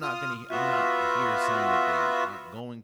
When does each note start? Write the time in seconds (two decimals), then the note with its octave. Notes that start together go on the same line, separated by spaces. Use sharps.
0.02 F4 D#6 F6
0.51 B3 F4 F#4 E5